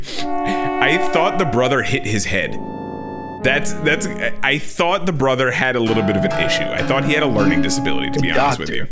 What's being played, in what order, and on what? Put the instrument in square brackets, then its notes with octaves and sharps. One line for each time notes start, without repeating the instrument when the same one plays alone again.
[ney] D4 [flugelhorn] F#4 [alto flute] F5
[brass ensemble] G#1 F#2 C3 A#3 A5
F2 G#3
[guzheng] A#2 D3 A3 E4 G4 A#4
E3 F#3 D4 A#4 C5 E5
D3 E3 C#4 F4 C5
C#4 D4 G#4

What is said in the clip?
I thought the brother hit his head. That's that's I thought the brother had a little bit of an issue. I thought he had a learning disability, to be honest with you.